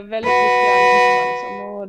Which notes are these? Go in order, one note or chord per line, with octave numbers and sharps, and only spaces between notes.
F#4 B4